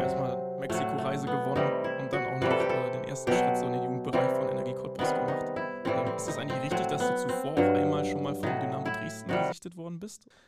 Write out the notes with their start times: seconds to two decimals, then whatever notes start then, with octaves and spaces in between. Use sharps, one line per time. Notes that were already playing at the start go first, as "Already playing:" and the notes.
Already playing: C3 F#3 C4
0.70 A2 F#3 A3
0.98 A3
1.27 B3
1.56 C3 E3 G3 D#4
1.84 E4
2.13 F#4
2.42 C3 E3 G3 B4
2.51 A4
2.60 G4
2.69 A4
3.27 B2 F#3 G4
4.13 C3 E3 G3 C4
4.99 C3 D#3 G3 B3
5.28 D#4
5.56 E4
5.85 A2 E3 G3 C4
6.06 C4
6.28 D#4
6.50 C4
6.71 A2 F#3 C4
7.00 B3
7.29 C4
7.57 G2 F#3
8.43 A2 F#3 D#4
8.86 E4
9.29 C3 D#3 G3 F#4